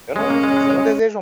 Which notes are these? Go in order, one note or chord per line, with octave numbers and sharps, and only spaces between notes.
G#3 C#4
A#3
G#3
G#3
G#3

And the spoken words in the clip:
eu, não, eu não desejo